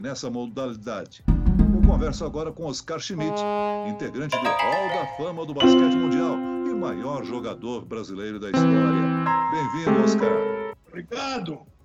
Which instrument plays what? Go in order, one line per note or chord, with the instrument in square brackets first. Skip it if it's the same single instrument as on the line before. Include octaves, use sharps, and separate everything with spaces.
[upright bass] D4
F#3
G#3
B3
[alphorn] G#3
[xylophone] C5 D#5 E5 B5 C6 D7
D5 F5 A#5 D#6 G#6 D7
G#5 A#5 B5 B6 C7 F#7
A6
C5 F5 G#5
[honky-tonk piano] C4 F4 F#7
[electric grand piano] E3 C4
A#5 C6 E6 G#6
G#3 A3 C4 G4 A4
A4 A#4 C#5 B5